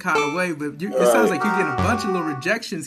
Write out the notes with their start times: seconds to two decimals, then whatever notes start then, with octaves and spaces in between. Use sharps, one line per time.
0.15 A4 D6
0.86 F#4
1.40 D#4 G4 A#4
1.78 F#2 G4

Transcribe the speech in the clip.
kind of way, but you, it sounds like you're getting a bunch of little rejections